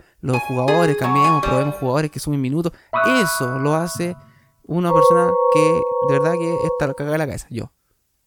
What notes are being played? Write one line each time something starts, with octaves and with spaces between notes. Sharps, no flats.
G#5
G#4
F#3
G#5
G3
E5 B5 C#6 D#6 E6 F#6
B4 C5 A#5 C#6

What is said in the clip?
los jugadores, cambiemos, probemos jugadores que sumen minutos. Eso lo hace una persona que de verdad que está cagada de la cabeza, yo.